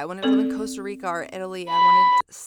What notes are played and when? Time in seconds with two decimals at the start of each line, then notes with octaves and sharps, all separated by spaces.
0.23 C4 A4 D5
1.70 B5